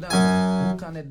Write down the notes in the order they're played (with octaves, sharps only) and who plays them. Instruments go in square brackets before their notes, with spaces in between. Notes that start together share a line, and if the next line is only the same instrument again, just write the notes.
[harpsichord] F#2 G#5